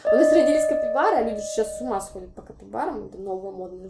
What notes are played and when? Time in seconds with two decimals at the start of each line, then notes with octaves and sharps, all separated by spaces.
0.05 D5 D#5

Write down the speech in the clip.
У нас родились капибары, а люди сейчас с ума сходят по капибарам, это новое модное